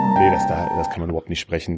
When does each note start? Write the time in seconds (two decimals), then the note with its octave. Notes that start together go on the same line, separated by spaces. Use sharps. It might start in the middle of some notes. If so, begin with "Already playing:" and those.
Already playing: C3 G3 A#3 A5 A#5
0.16 G5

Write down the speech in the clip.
Nee, das, da, das kann man überhaupt nicht sprechen.